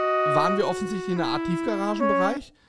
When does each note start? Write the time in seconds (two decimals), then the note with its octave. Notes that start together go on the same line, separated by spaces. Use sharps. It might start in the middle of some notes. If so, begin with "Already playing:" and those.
Already playing: F#4 D#5
1.17 E4
2.00 C#4 C#5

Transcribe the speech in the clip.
waren wir offensichtlich in einer Art Tiefgaragenbereich.